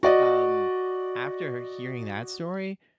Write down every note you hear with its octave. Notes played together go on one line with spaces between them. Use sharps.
F#4 D5 D#5